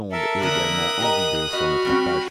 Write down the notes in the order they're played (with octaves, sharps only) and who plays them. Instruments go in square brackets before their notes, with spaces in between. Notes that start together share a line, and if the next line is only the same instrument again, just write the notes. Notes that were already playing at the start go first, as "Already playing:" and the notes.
[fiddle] A4 [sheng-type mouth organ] A#4 E5
[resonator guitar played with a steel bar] D3 A#3 C#4 [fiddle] D#6 F#6
[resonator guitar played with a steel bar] G4 A#4 D#5
[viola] F#4 [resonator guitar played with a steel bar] D#5 [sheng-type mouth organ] B5 F6
[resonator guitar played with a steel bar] G3 C4 C#4